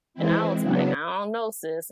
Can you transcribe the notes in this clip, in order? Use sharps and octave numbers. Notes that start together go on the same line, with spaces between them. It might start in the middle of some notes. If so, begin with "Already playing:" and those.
E3 G#3 C4 E4
C#3 F#3 B3 D4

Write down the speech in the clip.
And I was like, I don't know, sis.